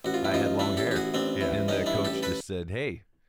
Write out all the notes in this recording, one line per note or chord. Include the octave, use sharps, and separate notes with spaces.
A1 F#4
F4
E4
A1 D#4 F4
E3 D4 E4
G4 A4
A1 G4
F#4 G#4
A1 C4 D4
E3
G2 C#4 D#4
D4 E4
A1
G4 A4
A4 B4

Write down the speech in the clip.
I had long hair. Yeah. And the coach just said, "Hey,